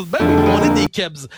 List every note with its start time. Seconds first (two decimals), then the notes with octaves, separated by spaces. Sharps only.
0.19 F1 F2 D3 A3
0.29 G#3
0.37 G3
0.46 G#3
0.60 F2 D3 A#3